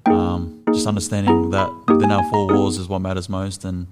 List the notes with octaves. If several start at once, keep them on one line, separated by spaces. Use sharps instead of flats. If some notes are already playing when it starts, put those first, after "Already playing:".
A#3 D#4 G#4 G5
A#3 D#4 G#4
B3 E4 G#4 A#5
B5
A#3 D#4 G4 D#6
G#5
G#5
A#5
B3 D#4 G#4 D#6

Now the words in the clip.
um, just understanding that within our four walls is what matters most, and